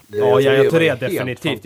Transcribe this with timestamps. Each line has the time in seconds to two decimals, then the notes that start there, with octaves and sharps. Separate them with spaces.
0.13 G#4